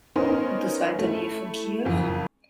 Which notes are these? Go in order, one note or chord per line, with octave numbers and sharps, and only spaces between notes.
B3 C#4 D#4 A#4 C5
A3 E4
F#1 F2